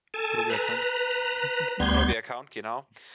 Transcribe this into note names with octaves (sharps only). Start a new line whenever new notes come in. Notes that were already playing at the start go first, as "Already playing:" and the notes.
A4 G#5 A5
B4 A#5
D2 G3 B3 C6 G6 G#6